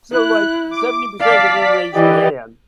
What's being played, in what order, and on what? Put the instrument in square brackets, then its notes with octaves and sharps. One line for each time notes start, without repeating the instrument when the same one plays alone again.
[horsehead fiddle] E4 [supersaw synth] F#6
[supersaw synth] D6
[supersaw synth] D5 B6 [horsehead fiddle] F5 A5
[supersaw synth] E3 [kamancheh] G4 D#5 [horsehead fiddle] D5